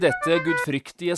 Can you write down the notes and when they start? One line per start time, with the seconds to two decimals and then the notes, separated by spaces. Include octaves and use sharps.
0.09 F#5
0.22 D5
0.35 C5
0.47 B4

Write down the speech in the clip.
dette gudfryktige